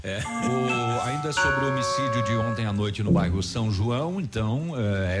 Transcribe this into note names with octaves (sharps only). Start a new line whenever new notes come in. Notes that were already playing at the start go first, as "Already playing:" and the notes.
A#3 A5 D6 C7
F#5 A5 E6 E7
F#4 C#5 A#5 F#6 G6 D7
G1 F2 C#3